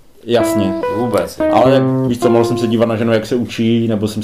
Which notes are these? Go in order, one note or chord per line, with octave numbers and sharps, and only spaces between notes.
E4
B4
D#4
C3
F4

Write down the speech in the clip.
jasně. vůbec. Jako. Ale tak víš co, mohl jsem se dívat na ženu, jak se učí, nebo jsem